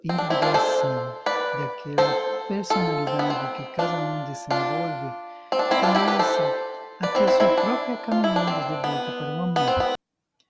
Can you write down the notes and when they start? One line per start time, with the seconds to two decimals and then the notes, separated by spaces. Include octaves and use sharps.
0.09 C4
0.18 D4
0.30 C4 E4
0.42 D4 F4
0.54 A4 C5
1.26 B4 D5
1.98 A4 C5
2.70 F4 A4
3.07 C4
3.19 B3
3.30 C4
3.79 D4 F4
4.51 D4 F4
5.52 C4
5.59 D4
5.71 C4 E4
5.83 D4 F4
5.95 E4 G4
6.08 G4 B4
6.19 A4 C5
7.03 B4 D5
7.15 C4 E4
7.27 C4 E4
7.40 C4 E4
7.58 D4
8.12 F4
8.24 E4
8.36 D4
8.47 C4
8.84 B3
9.56 B3
9.68 C4
9.80 B3